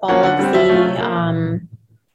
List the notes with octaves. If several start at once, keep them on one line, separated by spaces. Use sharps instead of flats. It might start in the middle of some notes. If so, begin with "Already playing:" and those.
F3 A#3 C#4 F#5
D3 F#5
G3 C4
F3 E5
A3 C#4 F4
F#3
A#3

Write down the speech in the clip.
all of the um